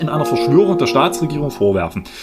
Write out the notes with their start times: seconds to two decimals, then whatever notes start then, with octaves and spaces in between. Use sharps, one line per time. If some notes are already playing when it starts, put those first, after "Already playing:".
Already playing: A#2
0.16 F3 G#4
0.40 A#2
0.63 B2
0.87 G3
1.11 G3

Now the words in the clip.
in einer Verschwörung der Staatsregierung vorwerfen.